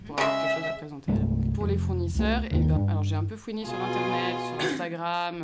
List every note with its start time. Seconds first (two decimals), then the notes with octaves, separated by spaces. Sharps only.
0.18 C#3 G#3 E5
1.08 C2 G2 G#3 A3
1.61 F1
2.15 C2 A3
2.51 G1 D#2 D#3 A#3
2.75 G2 D4
3.66 B2 F4 G#4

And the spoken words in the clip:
pour avoir quelque chose à présenter à la banque. Pour les fournisseurs, et eh ben alors j'ai un peu fouiné sur internet, sur Instagram,